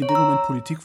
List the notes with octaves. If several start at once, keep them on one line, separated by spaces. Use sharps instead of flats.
C#5
A#5
E6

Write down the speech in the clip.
in dem Moment Politik,